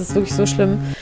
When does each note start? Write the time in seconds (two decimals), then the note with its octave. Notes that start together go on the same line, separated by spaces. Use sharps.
0.09 C#3
0.20 C3
0.30 C#3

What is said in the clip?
ist wirklich so schlimm,